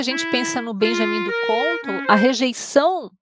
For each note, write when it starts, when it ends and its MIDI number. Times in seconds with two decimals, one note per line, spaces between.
0.10 0.62 64
0.82 1.24 65
1.28 1.79 70
1.84 2.02 61
2.05 2.26 72